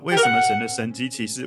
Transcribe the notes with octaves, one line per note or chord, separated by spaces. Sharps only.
G4
A#4
F#5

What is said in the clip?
为什么神的神迹奇事？